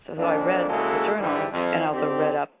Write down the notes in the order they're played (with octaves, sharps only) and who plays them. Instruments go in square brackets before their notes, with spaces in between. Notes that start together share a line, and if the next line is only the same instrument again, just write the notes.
[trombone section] F2 A#2 D4
C#3 G#3 A#3 E4 F#4 A4
G#2 D3 E3 G3
F2
D3 C4 D#4 G4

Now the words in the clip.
So, so I read the journal and I also read up